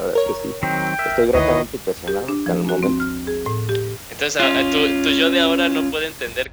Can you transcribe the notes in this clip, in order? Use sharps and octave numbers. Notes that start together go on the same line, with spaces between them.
A#4 C#5
D#3 F#3 C4 G5
A#4 E5 E6
D2 D#3 E4 B4 C#5 D#5
G4
D4
F3
F#4
C4
F6
G#4
A2
G4
C#4 F4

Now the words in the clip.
verdad es que sí, estoy gratamente impresionado hasta el momento. Entonces, tu, yo de ahora no puedo entender